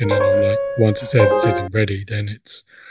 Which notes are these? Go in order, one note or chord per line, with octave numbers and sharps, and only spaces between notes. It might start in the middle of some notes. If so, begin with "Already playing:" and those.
A#4
C5
C#5
C5
G#4
F4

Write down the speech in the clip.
and then I'm like once it's edited and ready, then it's